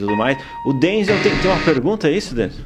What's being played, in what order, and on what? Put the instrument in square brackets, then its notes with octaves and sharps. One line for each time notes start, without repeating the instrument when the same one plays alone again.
[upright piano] A#5 A#6 D#7
[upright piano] C2 B2 D3 [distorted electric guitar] G2 D#3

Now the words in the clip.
tudo mais. O Denzel tem, tem uma pergunta, é isso, Denzel?